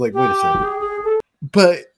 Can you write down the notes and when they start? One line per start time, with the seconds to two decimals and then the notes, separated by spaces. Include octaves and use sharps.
0.13 G4
0.63 G#4
0.79 G#4
1.04 A4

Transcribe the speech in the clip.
like, wait a second, but